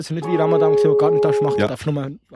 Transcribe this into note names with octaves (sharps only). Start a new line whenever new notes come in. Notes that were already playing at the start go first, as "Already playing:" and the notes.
G#4 C#5